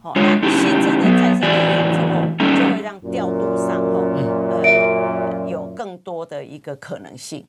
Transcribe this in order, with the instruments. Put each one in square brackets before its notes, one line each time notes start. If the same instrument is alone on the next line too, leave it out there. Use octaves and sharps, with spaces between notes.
[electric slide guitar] G#3 D4 F4 C#5
A3 C#4 D#4 E4 G4
F#3 B3
F2 A2 E3 F#4 D5 G#5
G3 A3 C#4 D#4
[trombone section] F#2 A#2
[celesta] E5 D7